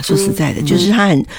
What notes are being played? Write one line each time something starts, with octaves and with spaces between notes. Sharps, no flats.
G3
F3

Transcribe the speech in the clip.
说实在的，就是他很，